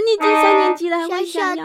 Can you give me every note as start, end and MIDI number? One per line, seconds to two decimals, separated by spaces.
0.20 0.71 62
0.20 0.71 63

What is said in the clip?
你已经三年级了，还会想要？